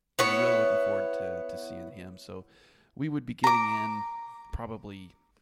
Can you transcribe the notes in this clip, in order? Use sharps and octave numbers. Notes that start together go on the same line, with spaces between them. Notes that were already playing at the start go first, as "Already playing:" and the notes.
B3 E4 C#5
A#5 D6